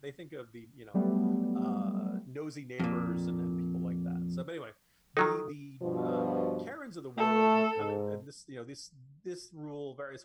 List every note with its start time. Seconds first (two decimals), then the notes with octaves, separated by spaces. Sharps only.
0.94 F#3 G3 A3 B3
2.80 F2 A#2
5.17 D#3 F#3 D#4 A4
5.81 G2 B2 F3
7.18 A3 A4
7.77 G#2